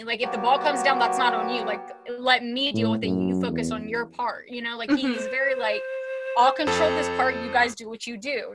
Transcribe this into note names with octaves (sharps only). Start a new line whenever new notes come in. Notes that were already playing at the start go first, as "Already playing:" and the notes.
F#3 A#3 B3 F#4 G4
A2
F#2
E2
C5
F2 A4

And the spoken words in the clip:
Like if the ball comes down, that's not on you. Like let me deal with it. You focus on your part. You know, like Mhm. he's very like I'll control this part. You guys do what you do.